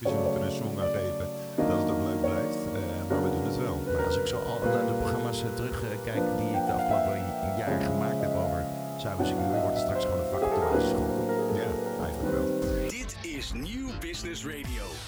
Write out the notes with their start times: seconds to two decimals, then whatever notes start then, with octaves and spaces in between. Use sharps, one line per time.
0.05 C#3 F#3 A3 C#5
0.16 D5
0.26 C#5
0.82 D5
1.58 D#3 F#3 A#3 D4 D#5
2.24 C#5
2.34 D5
3.10 C#3 F#3 B3 D4 A#4
3.86 B4
3.98 A#4
4.10 B4
4.62 A#2 G3 A#3 B4
5.00 A4
6.15 F3 A#3 D4 B4
6.54 G5
6.67 F#5
6.79 F5
6.91 E5
7.67 C#3 F3 G#3
8.20 D#5
8.31 E5
8.43 F5
9.19 A2 F#3 B3 D4 F#5
9.38 F5
9.53 D#5
9.57 E5
9.76 E5
9.95 C5
10.32 G4
10.42 G#4
10.52 A4
10.62 A#4
10.71 A2 F#3 A#3 D4 B4
10.90 B4
11.09 C5
11.29 A#4
11.39 G#4
11.48 A4
11.77 B4
11.86 A#4
12.23 D#3 G3 C4 B4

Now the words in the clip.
Dus je moet er een swing aan geven dat het ook leuk blijft. Uh, maar we doen het wel. Nou, als ik zo al de programma's terugkijk die ik de afgelopen jaar gemaakt heb over cybersecurity, wordt het straks gewoon een vak op de basisschool, toch? Ja, eigenlijk wel. Dit is Nieuw Business Radio.